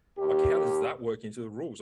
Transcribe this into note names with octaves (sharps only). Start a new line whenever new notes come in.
D#2 G4